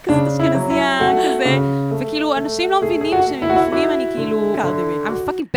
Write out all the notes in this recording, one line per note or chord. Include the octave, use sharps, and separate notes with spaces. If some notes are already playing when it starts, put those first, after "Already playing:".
C#3 D4
E4
F#3
E4
A3 F#4
C#3
A3
A3
A3 G#4
G#4
F#4
A3
E4
F#4
E4
E4 F#4
D3
D3
F#4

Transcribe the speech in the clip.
כזאת אשכנזייה, כזה, וכאילו, אנשים לא מבינים שמבפנים אני כאילו... קרדי בי. I'm a fucking